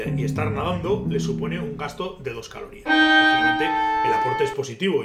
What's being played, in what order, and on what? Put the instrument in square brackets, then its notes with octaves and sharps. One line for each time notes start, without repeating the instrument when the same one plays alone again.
[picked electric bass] B1 D3 C4
B1 G#2
G1 D2
D1 B1
C2 E3 A#3
[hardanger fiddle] D#4 G5
A4